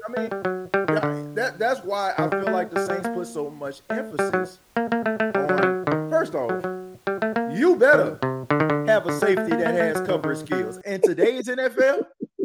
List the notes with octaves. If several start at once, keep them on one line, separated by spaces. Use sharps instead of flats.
A3
G3
F#3
G3
D#3
D3
D#3
G3
A3
G3
G3
A#3
A3
G3
F#3
A#3
A#3
A3
A3
G3
F#3
G3
F#3
D3
D#3
F#3
F#3
G3
A3
A#3
D#3
C3
D3
D#3
D3
D3
G3
A3
A#3
A#3
A3
F#3
D#3
D#3
F#3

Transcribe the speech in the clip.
I mean, yeah, that that's why I feel like the Saints put so much emphasis on first off, you better have a safety that has coverage skills. And today's NFL,